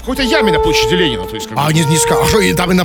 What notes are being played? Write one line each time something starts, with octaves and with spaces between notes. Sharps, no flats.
A4
A#4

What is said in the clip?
какой-то яме на площади Ленина. То есть, как А не, не ска- А что, и там и на